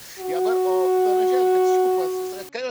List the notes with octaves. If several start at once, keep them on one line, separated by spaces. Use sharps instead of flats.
F#4